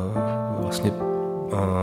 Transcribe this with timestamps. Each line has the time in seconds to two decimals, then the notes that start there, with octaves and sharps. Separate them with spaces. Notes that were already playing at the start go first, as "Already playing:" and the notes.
0.16 A3 D5
0.58 F3
1.00 G4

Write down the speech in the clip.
vlastně eh,